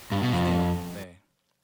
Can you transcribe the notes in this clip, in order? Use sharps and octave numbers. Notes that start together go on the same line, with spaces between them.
G2
B2
F2